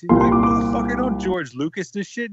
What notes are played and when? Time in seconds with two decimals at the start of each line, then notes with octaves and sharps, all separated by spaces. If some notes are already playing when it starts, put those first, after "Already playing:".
0.09 C2 A#2 G3 A#3 C6
0.21 C6
0.32 D6
0.43 D6